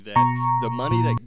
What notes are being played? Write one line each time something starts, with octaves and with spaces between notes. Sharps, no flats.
B2 A#5 C#6
A#2